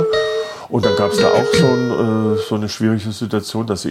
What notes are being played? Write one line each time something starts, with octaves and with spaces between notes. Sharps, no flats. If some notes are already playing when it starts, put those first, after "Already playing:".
Already playing: A4
D#5
G#4 B4
A#4
A#4
A4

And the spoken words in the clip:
Mhm. Und dann gab es da auch so, ein, äh, so, eine schwierige Situation, dass sie